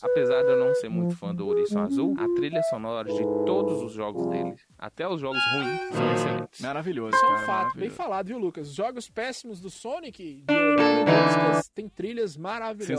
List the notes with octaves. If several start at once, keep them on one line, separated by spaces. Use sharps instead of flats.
B4
F3
F3
G#4
G#3
C#4
F4
E5
G#2 E4 A4 B4
C3 F3 G3 F4 G#4
G#5 F6
F#4 G5
A#2 D#3 F3 F#3
C5
D4
A#2 A#3 A4
D3 E3 D#4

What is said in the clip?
Apesar de eu não ser muito fã do Ouriço Azul, a trilha sonora de todos os jogos dele, até os jogos ruins, são excelentes. Maravilhoso, Isso é um cara, fato, bem falado, viu, Lucas? Jogos péssimos do Sonic, Diogo, tem músicas, tem trilhas maravilhosas.